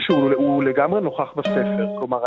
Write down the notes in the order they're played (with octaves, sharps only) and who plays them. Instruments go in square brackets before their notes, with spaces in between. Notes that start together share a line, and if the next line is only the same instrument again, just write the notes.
[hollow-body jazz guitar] C5
[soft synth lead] G3 [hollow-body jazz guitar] G#4 D#5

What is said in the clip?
שהוא לגמרי נוכח בספר. כלומר,